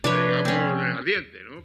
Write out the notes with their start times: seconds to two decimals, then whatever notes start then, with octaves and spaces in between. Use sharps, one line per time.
0.04 C3 F3 D4 B4 C#5
0.45 C4 C#4